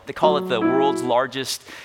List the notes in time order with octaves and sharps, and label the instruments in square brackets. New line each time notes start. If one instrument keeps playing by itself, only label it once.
[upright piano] F#3 [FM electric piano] F#4
[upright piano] E4